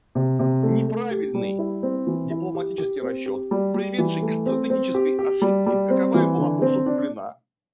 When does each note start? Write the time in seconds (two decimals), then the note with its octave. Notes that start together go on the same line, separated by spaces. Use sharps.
0.15 C3
0.39 C3
0.63 A3
0.87 A3
1.11 G4
1.34 G3
1.59 E4
1.83 C4
2.07 E3
2.30 E4
2.55 G4
2.78 G4
3.03 C4
3.26 G4
3.51 G3
3.74 G3
3.99 E3
4.22 A3
4.46 C4
4.70 C4
4.94 G4
5.19 G4
5.42 G3
5.66 G3
5.90 C4
6.14 E3
6.38 D3
6.62 C4
6.86 D4